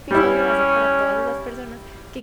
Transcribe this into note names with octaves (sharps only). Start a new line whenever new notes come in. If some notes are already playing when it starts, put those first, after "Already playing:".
G3 C#4 E4